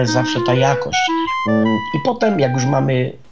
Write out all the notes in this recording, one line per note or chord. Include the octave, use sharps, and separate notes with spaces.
D#4
F4
B4
F#5
E4
C6
D5
B5
F5
G5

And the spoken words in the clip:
jest zawsze ta jakość. Mm, I potem, jak już mamy